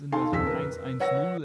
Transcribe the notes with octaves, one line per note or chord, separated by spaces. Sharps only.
D#4 A4 F5 G#5 A5 C6
D#1 F2 E6 B6
A#4 B4
B4 C#5 F#5 E6 A#6